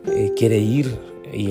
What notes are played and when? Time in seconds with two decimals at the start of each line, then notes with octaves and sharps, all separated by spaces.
0.07 G4